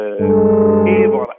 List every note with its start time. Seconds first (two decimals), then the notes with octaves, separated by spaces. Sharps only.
0.20 G2 G#3 A4